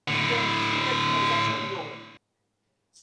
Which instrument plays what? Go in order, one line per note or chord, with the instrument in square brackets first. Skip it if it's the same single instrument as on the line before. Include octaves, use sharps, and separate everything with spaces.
[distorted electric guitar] A2 D3